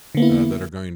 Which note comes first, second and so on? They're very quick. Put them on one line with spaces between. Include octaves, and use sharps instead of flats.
D3 A#3 B3 E4